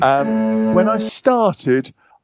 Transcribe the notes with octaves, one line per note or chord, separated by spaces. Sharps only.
A3 C#5